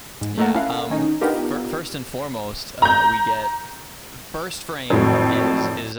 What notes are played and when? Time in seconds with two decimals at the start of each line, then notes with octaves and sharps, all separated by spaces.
0.21 G#2
0.38 A3 A#3 D#4 A4 A#4 F#5
0.54 C#4 E4 A4 A#4 F5 F#5
0.90 D#3 C#4 D#4
1.21 B3 D4 D#4 F4 G4 A#4
2.82 A#5 G6
4.90 G#1 F2 A2 F#3